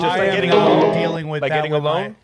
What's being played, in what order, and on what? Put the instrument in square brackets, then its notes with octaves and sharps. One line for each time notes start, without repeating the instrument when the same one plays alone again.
[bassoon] C3
[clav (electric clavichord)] E3 G#3
D#3 F#3
E3 G#3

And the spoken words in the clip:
just I like getting now alone? dealing with Like that getting with my alone?